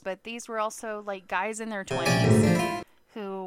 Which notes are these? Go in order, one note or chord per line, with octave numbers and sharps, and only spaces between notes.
C3
A#1 C3 C#4 D5 G#5 D6
D2 G#2
F3 D4
E4 F4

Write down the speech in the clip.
but these were also like guys in their 20s who